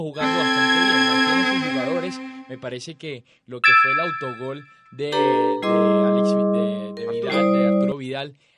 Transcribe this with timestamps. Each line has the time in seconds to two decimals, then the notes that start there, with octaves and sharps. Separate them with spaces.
0.21 C4 A4 G#6
3.64 E6 G#6 A6 D7
5.12 D4 G4 A4 B4 A#5
5.62 G3 E4 G#4 D#5 C6 D6
6.97 A#4
7.30 G3 E4 C5 D5 D#6